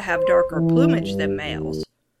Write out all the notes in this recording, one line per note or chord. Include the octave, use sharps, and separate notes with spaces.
C5
E3
G2
D#2